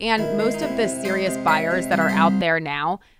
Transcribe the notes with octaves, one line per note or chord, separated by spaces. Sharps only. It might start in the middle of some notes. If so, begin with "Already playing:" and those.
D#3 E4
G#3
D#4
C3 E4
C3
G#3 C5 D#5
C3
G#3 C#5 E5
C3
C2 D#5
E5
C2 C5 D#5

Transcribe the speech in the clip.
And most of the serious buyers that are out there now,